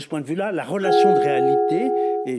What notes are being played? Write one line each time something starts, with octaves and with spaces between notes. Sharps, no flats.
F4 G#4 F#5 G5